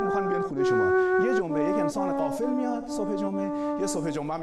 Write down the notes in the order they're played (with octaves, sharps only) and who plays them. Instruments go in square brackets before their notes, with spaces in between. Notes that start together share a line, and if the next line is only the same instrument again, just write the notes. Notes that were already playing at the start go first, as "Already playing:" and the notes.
Already playing: [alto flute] G4
F#4
D4
C#4
D4
C#4
D4
D4